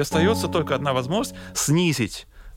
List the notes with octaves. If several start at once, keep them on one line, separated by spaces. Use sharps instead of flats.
F#2 A4 G#5